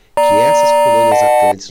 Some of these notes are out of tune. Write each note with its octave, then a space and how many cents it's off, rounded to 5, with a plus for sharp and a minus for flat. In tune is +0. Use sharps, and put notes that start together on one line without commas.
D5 +0 A#5 +0
D#5 -45 F#5 +0 A5 -10